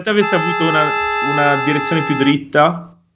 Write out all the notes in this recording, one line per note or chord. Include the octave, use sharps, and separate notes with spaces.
G#4 A5 E6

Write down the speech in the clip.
VII avesse avuto una, una direzione più dritta